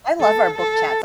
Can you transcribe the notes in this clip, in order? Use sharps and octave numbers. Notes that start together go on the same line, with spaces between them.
A4
A4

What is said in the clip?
I love our book chats.